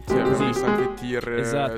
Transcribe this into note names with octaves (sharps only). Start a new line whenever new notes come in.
D#3 G#3 C4 G4
G4
G#3 G#4
G4
G#3 G#4
G4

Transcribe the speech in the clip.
Sì, abbiamo così. visto anche tir, eh, Esatto.